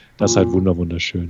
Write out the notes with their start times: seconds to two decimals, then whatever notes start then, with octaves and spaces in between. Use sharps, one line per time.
0.20 A#2 F3
0.27 D#3
0.35 F3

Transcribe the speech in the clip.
das ist halt wunder, wunderschön.